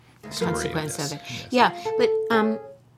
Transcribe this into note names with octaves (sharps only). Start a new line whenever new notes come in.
D2 G#3
F4 A#4 B4
G#3 F4
A4
C#4 G#4